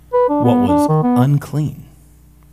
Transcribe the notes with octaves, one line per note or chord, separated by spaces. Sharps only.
B4
D4
B3
D4
D#3
B3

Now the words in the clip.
what was unclean,